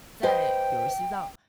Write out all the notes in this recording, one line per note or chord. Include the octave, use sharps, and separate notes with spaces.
B4 C5 D#5 G5